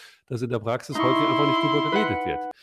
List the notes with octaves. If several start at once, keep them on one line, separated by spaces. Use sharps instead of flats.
D#4 E4 C6 C#6
B4 F#5